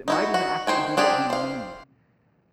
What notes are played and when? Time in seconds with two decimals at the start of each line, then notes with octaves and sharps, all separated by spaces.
0.08 D#4 E4 F#4
0.34 F#4
0.67 D#3 C5 G5 G#5
0.97 C4 D4 G4 G#4
1.30 C5 F5